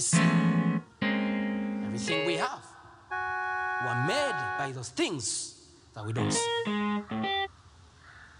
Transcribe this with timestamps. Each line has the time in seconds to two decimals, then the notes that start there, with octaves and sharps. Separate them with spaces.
0.13 E3 F3 G#3 A3 B3 C#4
1.02 G#3 A#3 C4 C#4
2.08 G#4 C#5
3.11 F#4 G#5
6.18 G#2 D#3
6.35 A#4
6.67 G#3
7.11 A2
7.24 G4